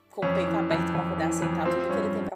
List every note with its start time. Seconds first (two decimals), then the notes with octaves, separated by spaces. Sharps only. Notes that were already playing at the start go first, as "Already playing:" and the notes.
0.22 F2 C#4
0.47 E3
0.71 F2
0.95 F2
1.18 E3
1.42 F2
1.65 F3 C4
1.89 G2 C#4